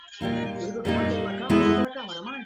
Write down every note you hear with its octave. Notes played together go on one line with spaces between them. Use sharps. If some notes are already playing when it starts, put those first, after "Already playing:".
A#2 G3 A#3 D#4
A#2 G3 A#3 D#4
G#3 B3 E4 A4